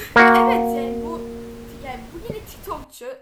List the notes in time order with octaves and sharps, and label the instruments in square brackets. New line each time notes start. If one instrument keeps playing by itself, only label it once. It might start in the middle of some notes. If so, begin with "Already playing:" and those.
[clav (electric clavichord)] A#3 F#4